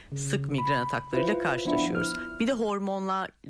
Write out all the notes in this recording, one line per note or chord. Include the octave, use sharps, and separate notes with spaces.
C#3
B5
E4 F4 B4 C5
F3 B3 D4 E4 F4
F6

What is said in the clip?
sık migren ataklarıyla karşılaşıyoruz. Bir de hormonlar